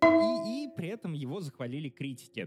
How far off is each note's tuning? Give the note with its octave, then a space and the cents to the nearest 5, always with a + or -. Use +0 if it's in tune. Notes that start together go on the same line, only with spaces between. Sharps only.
E4 -30 E5 +5